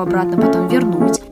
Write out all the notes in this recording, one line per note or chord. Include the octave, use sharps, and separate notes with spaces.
F3
A3 C#4
F3
A3 C#4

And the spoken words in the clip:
обратно потом вернуть.